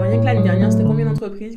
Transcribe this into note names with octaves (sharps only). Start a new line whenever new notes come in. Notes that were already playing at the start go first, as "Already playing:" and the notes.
Already playing: A2 C#5
A2
F#3
A3
D3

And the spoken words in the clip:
rien que l'année dernière, c'était combien d'entreprises